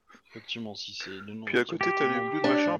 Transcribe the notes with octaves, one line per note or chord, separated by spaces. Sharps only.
G4
D4